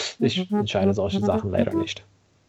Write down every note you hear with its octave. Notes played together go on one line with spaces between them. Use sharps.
A#3
F#3
G#3
G3
G3
G#3
A3
A#3
E4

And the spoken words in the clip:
ich entscheide solche Sachen leider nicht.